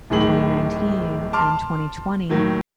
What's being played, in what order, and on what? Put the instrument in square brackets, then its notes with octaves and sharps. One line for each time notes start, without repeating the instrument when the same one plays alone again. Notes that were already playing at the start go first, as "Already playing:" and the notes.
[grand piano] D1 A2 D#3 G#4 F#7
A5 C6 D6 F6
A2 D#3 F#3 A#3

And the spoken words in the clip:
2019 and 2020.